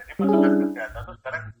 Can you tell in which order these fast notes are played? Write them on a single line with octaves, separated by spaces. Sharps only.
G3 C#4 G#4 E4 D4